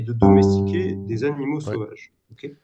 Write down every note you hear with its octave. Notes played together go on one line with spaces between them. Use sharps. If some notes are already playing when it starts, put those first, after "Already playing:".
G2